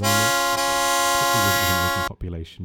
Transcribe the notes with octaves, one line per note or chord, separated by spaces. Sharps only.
C#4 F4
C#4 F4